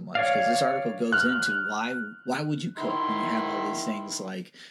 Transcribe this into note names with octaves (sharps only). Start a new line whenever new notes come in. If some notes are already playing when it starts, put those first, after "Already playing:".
C#5 D5 F5
F6 F#6
D#3 E4 C6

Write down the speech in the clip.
much? Because this article goes into why why would you cook when you have all these things like